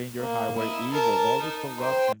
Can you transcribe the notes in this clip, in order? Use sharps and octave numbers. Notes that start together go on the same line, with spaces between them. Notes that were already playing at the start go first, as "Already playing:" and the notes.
A#3
E4 D#5
A#4 A5
D#4
C5 G5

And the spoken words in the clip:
in your heart were evil. All the corruption